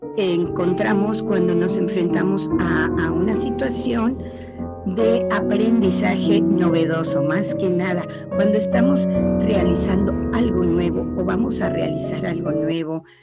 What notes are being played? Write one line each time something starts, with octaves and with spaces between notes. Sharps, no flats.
D3 A#4
G#4
F#1 G4
G4
A3
A3
G3
D#3
E1 F4
F#4
E1 F4
F#4
A#3 G4
F2
F2
F2
F#3 C#5
B2
F#2
E3
C#3 C5
E3 C#5
G#2 D5
G#3 D#5
F#2 C#5
F#2 D5
E1 D5
D2 D#5
E1
E1
D#3
F#3
C#3 E5
G#3 D#5
D3 D5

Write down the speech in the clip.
encontramos cuando nos enfrentamos a, a una situación de aprendizaje novedoso, más que nada, cuando estamos realizando algo nuevo o vamos a realizar algo nuevo,